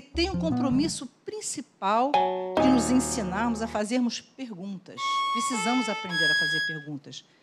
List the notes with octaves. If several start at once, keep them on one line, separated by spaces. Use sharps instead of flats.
C#2
D#1 F3
A#2 B3
F#1 D3 F#3 G#3
F#3 G#5 A5
D#1 D#4 G#5
C#6
A4
G#6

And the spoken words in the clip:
tem um compromisso principal de nos ensinarmos a fazermos perguntas. Precisamos aprender a fazer perguntas.